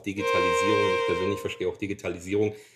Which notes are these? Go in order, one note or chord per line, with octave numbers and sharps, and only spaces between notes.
A#4 C5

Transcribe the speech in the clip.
Digitalisierung und ich persönlich verstehe auch Digitalisierung